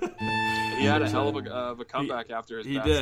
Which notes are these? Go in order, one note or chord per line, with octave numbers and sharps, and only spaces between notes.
A2 A5
G#2